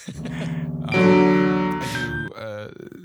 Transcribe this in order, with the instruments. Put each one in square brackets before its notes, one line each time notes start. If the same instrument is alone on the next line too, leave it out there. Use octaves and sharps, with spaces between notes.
[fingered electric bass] D2 E3
[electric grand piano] D3 F#3 D7
G6